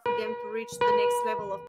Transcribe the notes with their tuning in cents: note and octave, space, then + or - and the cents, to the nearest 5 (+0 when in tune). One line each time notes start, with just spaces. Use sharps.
B4 -45
B4 -35